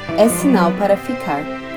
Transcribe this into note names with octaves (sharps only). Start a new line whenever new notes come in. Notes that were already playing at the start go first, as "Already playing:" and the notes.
E3
G#3
F3
F#3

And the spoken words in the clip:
é sinal para ficar.